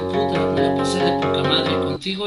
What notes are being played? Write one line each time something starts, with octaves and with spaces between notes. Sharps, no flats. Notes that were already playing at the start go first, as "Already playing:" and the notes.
Already playing: F#2 F#3
C#3
F#2
C#3
C4
C#3
F#2
C4
F#2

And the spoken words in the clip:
puta, me la pasé de poca madre contigo